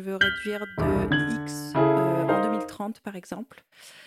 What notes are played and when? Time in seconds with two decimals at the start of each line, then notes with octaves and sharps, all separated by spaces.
0.21 F6 G6 B6 F#7 G7
0.78 E1 C2 G2
1.10 D3 G#6 F#7
1.74 C#3 E4 G#4 A4
2.28 D#4 A#4 C5 D#5 F5